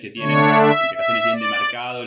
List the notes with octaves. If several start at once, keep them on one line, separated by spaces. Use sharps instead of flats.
D3 A3 D4 C#5
E5
E5
D5